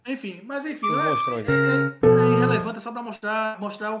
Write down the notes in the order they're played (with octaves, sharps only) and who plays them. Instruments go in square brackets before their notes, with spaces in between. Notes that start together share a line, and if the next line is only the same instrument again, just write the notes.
[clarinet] D6
[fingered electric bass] C#3 [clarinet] A#4
[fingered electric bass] B2 [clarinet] F3 [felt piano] A4